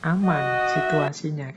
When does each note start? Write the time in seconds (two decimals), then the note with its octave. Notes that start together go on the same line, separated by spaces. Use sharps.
0.23 F#4 D#5
0.76 E5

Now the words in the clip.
aman situasinya